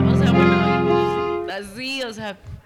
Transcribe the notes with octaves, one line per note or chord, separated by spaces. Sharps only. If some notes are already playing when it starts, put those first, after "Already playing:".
Already playing: F2 C3 G3
F4 G#4
F4 G#4